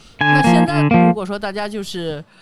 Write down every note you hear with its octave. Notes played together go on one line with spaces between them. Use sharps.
D3 G#5
F3 A#3
D3
F3 A#3